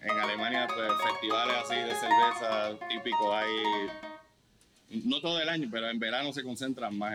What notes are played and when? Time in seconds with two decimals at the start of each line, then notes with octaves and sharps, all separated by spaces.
0.09 D#5 D#6
0.23 A#4 C#6
0.38 F4
0.53 F4 G#5
0.68 C#5 D#6
0.84 D#4
0.89 D#6
0.99 C#5 A#5
1.09 C#6
1.15 C#5
1.30 G#4 D#6
1.45 C#5 C#6
1.60 C#5
1.70 F5
1.75 G#4
1.90 G#4 G#5
2.05 F4
2.11 A#5
2.21 F4 D#6
2.31 F4 C#6
2.51 C#5 C#6
2.66 C#5
2.81 F4
2.97 C#5
3.12 D#5 A#5
3.27 D#5
3.42 D#5
3.58 G#4
3.64 A#5
3.72 D#4 C#6
3.88 D#4
4.03 D#4